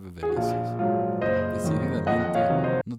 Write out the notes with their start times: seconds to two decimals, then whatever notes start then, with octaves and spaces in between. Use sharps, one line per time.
0.23 G#4
0.30 F#4
0.36 A#1 F4
0.79 G#2 F#3 F4
1.21 F#1 C5 D#5
1.64 F#2 D#3
2.06 F2 D#5 F#5
2.35 C#5 F5
2.50 C3 D#3 F#3
2.64 C5 D#5